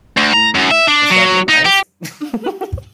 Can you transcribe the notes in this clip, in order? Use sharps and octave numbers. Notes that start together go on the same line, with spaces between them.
D2
A#5
F#2
E5
D4
F#3
D#4
G4